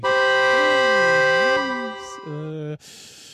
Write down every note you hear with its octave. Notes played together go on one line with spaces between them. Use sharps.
G4 C5 B5